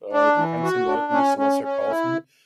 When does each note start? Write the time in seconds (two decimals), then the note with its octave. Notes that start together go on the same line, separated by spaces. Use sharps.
0.13 D4
0.38 E3
0.63 F#4
0.88 D4
1.13 C#4
1.38 C#4
1.64 C#4
1.89 E4